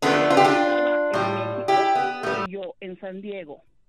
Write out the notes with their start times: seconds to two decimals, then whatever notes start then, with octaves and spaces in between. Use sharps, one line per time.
0.02 D3 F3 A3 B3 D4
0.30 F4
0.37 G4
0.44 D4 F4
1.13 A2 G3
1.68 E4 G4
1.95 B3
2.23 A2 G3 A3